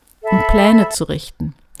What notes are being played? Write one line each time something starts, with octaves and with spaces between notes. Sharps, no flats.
A4 E5 B5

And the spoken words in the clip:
und Pläne zu richten.